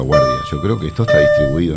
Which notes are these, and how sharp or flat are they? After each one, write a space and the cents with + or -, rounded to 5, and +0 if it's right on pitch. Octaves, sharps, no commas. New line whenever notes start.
D5 +15
D5 +25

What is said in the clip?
guardia. Yo creo que esto está distribuido.